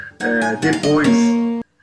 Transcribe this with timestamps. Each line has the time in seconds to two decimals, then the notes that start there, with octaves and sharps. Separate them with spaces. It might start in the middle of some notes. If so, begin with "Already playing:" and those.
0.20 D#4 F#5
0.41 G#5
0.62 G#2 F#5
0.73 F5
0.83 D#5
1.04 A#3 C#5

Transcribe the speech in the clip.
É, depois,